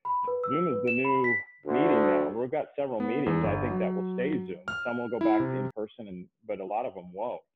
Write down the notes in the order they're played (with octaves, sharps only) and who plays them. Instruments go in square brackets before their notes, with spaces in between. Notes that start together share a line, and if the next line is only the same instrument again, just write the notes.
[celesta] B5
B4
E6
B4
E7
B5
B6
[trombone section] D2
[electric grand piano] B3
E2
G1
F#3
F6
E4
C3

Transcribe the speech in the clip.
Zoom is the new meeting now. We've got several meetings. I think that will stay Zoom. Some will go back to in person, and but a lot of them won't.